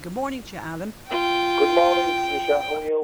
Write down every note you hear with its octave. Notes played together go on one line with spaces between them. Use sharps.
F4 G5